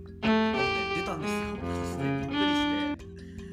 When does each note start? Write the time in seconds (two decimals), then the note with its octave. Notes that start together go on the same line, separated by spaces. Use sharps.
0.22 A3
0.57 G4
1.21 G#3
1.59 F2
1.97 C#3
2.32 D4